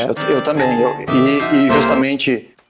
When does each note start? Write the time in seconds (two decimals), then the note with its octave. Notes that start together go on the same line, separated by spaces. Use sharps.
0.17 D#3 C4 D5
0.55 D3 G#4 G#5 A5 A#6
1.08 C3 D#3 A3 E5 D6 D#6
1.39 F3 D#4 F#4 E5 C7
1.69 C2 C3 A3 A#3 B4 C5 A#6